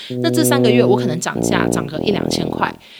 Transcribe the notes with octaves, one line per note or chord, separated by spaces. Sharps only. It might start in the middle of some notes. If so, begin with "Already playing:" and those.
B2
A#1
E1